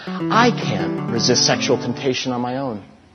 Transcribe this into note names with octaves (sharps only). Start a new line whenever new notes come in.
F#3
E3
D3 F#3
D3 F#3
E3 G3
D3 F#3
G3
D3 F#3
B2 D3
A2 C3
B2 D3